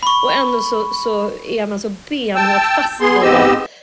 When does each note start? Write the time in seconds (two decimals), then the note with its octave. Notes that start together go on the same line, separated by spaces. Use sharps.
0.03 B5 C#6
2.35 G5 A5 E6
3.01 B3 G#4 C6
3.22 G#2 B3 C4 G4 D#5 E6